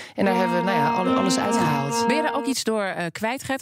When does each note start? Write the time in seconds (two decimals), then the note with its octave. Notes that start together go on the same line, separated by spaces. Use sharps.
0.24 A#3
0.65 A#3
1.06 C4
1.46 A#3
1.88 A#3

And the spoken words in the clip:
En daar hebben we nou ja, alle- alles uitgehaald. Ben je daar ook iets door eh kwijtgeraakt?